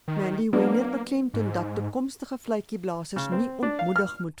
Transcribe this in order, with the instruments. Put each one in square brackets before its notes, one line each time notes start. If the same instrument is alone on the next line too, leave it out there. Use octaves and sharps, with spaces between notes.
[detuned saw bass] D#3
[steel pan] F#3 B3 D4 [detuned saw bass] A#3
[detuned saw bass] G#2
[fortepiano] C#3
C4
D4
F5
F6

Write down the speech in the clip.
Mandy Weiner beklemtoon dat toekomstige vletjieblassers nie ontmoedig moet